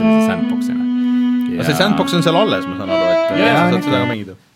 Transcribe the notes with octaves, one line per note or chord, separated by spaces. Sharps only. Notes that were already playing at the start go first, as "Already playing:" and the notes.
Already playing: A3
B3
C#4
E4
D4
D4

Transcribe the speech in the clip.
sellise sandbox'ina. aga see sandbox on seal alles, ma saan aru, et ja, sa saad seda ka mängida?